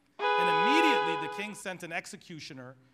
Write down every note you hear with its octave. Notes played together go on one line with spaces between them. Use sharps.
G#4 B4